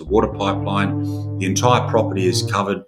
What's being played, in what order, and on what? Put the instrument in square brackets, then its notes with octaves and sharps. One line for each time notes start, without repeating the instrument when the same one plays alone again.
[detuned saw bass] C2
[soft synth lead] G#2 [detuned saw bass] D3
[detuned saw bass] A#2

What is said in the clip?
a water pipeline. The entire property is covered